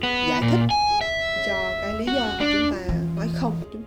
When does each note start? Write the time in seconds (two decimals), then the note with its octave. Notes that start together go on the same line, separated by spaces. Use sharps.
0.03 B3
0.42 A#2
0.70 G#5
1.01 E5
2.07 F#4
2.41 D4
2.89 E3